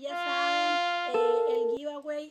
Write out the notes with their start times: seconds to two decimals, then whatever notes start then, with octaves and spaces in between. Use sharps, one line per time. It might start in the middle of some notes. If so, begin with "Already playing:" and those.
0.11 F4 F5
1.14 A4 A#4